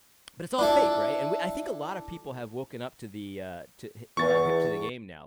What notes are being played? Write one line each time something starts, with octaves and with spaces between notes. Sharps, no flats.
D4 E4 A4
E2 C#6 A6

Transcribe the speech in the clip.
but it's all fake, right? And we, I think a lot of people have woken up to the uh, to are hip to the game now.